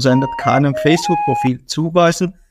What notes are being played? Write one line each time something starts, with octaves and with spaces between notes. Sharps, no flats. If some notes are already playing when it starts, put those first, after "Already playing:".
A#5
F5
D#5
F5
A#5
G#5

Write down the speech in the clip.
sendet, keinem Facebook-Profil zuweisen